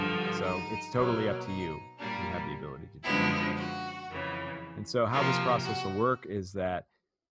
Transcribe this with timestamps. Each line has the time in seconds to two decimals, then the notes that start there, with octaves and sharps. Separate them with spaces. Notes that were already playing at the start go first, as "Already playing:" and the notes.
Already playing: G2 D3 F3
0.42 D#4
0.95 B2 F#3 A#3
1.46 D#4
1.99 A#2 G3 A#3 D4
3.03 F#2 D3 F3 G#3 B3 E4
3.56 F#4
4.09 F2 C#3 E3
5.13 C3 F3 A#3 F4
5.64 F#4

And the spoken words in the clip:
So it's totally up to you. You have the ability to do that. And so, how this process will work is that